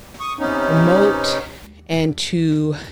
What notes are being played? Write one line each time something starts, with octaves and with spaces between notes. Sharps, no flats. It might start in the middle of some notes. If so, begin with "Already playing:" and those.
C#6 D#6
C3 B3 C#4 D#4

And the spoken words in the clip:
promote and to